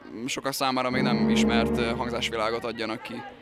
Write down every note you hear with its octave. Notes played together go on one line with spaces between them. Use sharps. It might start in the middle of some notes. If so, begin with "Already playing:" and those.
D2 G#3 A#3